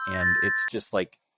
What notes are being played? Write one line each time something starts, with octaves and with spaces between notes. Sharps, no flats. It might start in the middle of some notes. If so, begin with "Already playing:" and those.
Already playing: C6 E6 G6
A#6
A6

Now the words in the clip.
And it's just like,